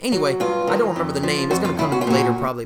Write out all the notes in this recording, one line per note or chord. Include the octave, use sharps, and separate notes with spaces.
F#3
G2 F4
D#3
F2
F3
F2 F#4
F4
C#3 E4
F#4
F4
A#2 F#4